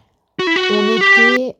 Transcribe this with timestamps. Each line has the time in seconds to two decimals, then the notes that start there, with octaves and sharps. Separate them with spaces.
0.39 F#4
0.47 E4
0.56 F#4
1.01 G4